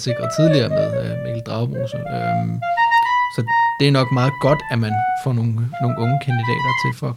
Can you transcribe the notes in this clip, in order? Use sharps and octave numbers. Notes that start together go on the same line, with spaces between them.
D5
E5
D#5
D5
C#5
D#5
D5
C#5
D5
C5
C#5
D5
F5
F5
F5
A#5
A#5
B5
A#5
B5
B5
B5
B5
A5
F#5
F5
E5
F5
G5
B5
B5
C6
B5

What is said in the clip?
sikret tidligere med øh, Mikkel Dragemose. Øhm, så det er nok meget godt, at man får nogle, nogle unge kandidater til for at